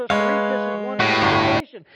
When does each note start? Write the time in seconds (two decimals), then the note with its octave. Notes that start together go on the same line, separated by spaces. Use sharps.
0.10 G#3 B4 C#5 F5
1.00 A2 F#4 G4
1.21 G1 D2